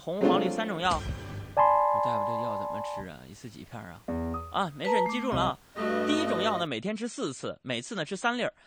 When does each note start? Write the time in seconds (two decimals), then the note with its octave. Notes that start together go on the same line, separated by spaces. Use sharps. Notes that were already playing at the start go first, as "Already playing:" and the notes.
0.21 F#3 G#3 A3 C4 D4 F4
1.57 D5 G#5 A5 B5 C6
4.08 E2
4.34 D#6
4.85 B4 A5 A#5
5.06 A3 D6
5.32 C2 D#5
5.76 G2 A3 F#4 D#5